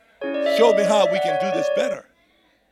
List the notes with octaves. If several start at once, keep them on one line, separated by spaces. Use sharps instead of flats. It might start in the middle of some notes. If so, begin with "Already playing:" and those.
C#4 E4 G#4 C#5
D5
E5
D#5
D5
C#5
D5
E5
F#5
C#5
C#5
D5
C#5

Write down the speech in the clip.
Show me how we can do this better.